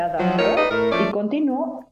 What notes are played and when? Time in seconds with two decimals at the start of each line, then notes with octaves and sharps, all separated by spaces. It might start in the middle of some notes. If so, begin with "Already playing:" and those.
0.18 F3 F#3
0.38 A3 D#4 F4 A#4 C#5
0.56 D#4 G4 B4 D5 D#5
0.70 A2 A3 A#4
0.91 F3 A3 C#4 D5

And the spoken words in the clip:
adaptó y continuó,